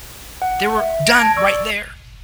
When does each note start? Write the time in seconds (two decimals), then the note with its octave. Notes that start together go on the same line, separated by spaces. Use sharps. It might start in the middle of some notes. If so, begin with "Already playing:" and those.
0.42 F#5
0.75 E5
1.07 G#6 A#6 D7
1.21 A5
1.37 D5 C#6 E6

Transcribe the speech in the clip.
They were done right there.